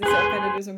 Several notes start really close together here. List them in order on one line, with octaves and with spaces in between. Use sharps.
G#4 B4 C6 G#5